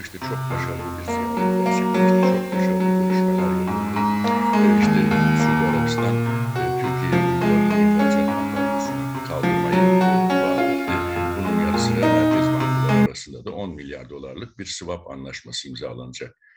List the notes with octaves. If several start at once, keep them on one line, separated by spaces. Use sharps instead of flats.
C3
F2
F2
A#3
F#3
A#3
F#3
C4
F#3
F#3
F#3
F2
G#2
G#2
A#3
G#3
D#2
D#2
A#3
A#2
A#2
C3
F#4
C3
F3
G#3
G#3
C#4
G#2
C#4
C3
C3
F3
F#3
F#4
C#4
F4
F2
F2
G#3
A#2
D#4
C3
C3
G#3